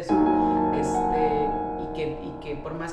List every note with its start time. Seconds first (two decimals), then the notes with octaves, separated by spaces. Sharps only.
0.09 D#2 D#3 F#3 G#5
0.26 G#5
0.57 A5
0.73 G#5
0.94 F#5
1.15 G#5